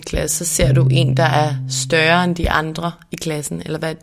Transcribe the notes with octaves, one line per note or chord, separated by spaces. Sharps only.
D#3
C3
D#3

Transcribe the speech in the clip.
klasse, så ser du en, der er større end de andre i klassen, eller hvad